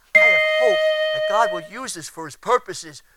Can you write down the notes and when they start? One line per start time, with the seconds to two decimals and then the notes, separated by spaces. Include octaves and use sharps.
0.15 D#5 C7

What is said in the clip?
I have hope that God will use this for his purposes